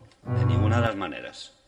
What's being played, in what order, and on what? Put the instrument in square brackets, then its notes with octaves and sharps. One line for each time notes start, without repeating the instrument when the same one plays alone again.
[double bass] G2 B2